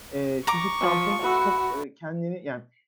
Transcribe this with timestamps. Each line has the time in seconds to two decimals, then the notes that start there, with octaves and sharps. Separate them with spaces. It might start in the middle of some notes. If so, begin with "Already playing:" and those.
0.47 A#5 C#6 D6
0.81 F3
1.22 A3 F#4 B4 E6